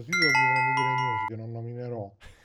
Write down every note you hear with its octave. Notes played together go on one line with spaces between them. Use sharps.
F6 C7
B6
C7
A5
A5
B5
B5